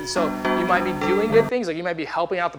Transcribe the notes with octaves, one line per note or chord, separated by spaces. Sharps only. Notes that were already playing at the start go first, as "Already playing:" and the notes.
Already playing: F#4
G3 B3 D4
G3 B3 D4 F#4
G3 D4
G3 D4 A4
D3 G3 B3